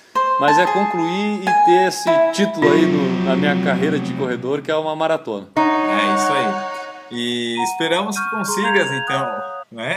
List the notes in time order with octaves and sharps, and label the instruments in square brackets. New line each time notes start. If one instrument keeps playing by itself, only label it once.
[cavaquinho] C5
A5
G#4
G#5
E4
[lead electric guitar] C3 F3 [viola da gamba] F#3 [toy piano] F4 G4
[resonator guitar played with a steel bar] D#4 [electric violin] C#5 F#5 [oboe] C#6
[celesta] F#5 A#5 D#7
C#6 F6 G6 D#7
G#4 A#5 C6
F5 A#5 G6 G#6 F7
C#5 F5 F#5 D#6 F#6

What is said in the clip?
Mas é concluir e ter esse título aí no- na minha carreira de corredor, que é uma maratona. É, isso aí. E esperamos que consigas, então. Né?